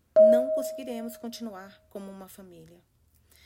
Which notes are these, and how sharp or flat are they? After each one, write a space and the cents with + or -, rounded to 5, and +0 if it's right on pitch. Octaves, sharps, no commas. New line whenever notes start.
D#5 +20